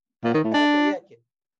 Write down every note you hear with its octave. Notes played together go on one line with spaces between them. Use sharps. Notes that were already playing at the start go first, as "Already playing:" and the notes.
A#2
D#3
A2
D4